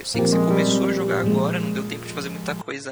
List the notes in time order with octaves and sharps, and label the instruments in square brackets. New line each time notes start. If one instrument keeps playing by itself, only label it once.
[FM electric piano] A#2 F3 C4 G4 [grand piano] A#3
[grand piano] G#3
G3
G3
[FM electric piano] A#2 F3 G#3